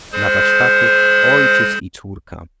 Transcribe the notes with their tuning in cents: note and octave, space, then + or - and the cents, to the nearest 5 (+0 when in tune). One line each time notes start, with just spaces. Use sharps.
G#3 -35 G#4 +40 C5 +0